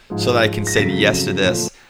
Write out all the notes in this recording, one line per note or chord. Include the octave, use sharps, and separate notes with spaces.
G#2 F3 G#3
A#6
F2 C#3 F#3 A3 B6
A#2 F3 A3